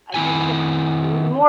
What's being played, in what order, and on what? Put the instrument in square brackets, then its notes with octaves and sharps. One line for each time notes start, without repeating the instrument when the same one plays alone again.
[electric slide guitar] D#3 C4 E4 G#5